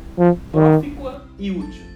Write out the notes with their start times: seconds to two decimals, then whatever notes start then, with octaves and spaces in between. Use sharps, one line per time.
0.19 F3
0.55 D#3